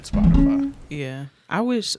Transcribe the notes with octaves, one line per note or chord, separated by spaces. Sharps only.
G#3
E3
C#4